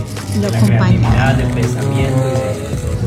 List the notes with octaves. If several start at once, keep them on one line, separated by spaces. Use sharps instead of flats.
G2
A#2
B2
C#3
C3